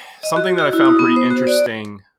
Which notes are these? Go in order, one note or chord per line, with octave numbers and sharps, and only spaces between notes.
D#5
F#4
F#4
E4
D#6
B3
C5
F#4
D5